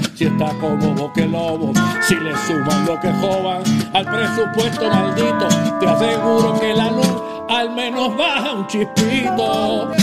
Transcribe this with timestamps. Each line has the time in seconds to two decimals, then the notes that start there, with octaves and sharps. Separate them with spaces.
0.21 B4
0.60 G#4
1.75 F4
1.94 A4
2.33 G#4
4.06 F4
4.77 D4
4.84 E4
5.22 D4
5.81 E4
5.99 G#4
6.19 E4
6.38 A3
7.93 C4
9.47 D4
9.66 C4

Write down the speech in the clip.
si está como boque lobo. Si le suman lo que joban al presupuesto maldito, te aseguro que la luz al menos baja un chispito.